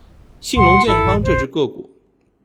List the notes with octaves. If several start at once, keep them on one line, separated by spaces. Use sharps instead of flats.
D2 B2 G3 F#5 C6
G#1 E4 A4
A1 F#2
F1 A#1 D3 C5